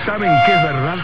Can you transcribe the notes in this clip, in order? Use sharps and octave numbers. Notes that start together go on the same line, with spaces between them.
F5